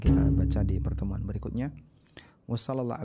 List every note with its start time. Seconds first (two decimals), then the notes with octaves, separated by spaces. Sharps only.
0.06 C2 G2 D3 C#4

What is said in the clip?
kita baca di pertemuan berikutnya. Wassalamualaikum